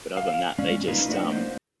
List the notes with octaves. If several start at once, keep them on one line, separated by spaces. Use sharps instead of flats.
F5
G#3 C#4 D5
A#3 D#4 F4 B4
A3 D4 A4 D5 D#5 F#5
A#3 C5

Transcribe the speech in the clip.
But other than that, they just, um,